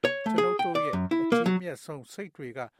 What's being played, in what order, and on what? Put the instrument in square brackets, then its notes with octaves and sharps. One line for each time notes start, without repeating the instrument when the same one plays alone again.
[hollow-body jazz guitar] C#5
A3
G#4
G5
D5
F#2
E4
A#3
F#3